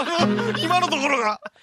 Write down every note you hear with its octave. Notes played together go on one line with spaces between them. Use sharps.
B2 G#3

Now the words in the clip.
今のところが。